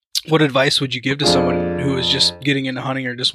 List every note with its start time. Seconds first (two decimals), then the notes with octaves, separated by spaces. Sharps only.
1.22 F2 D4 F4 G#4